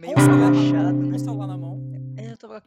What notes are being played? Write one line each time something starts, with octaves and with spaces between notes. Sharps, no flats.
C3 D4 B5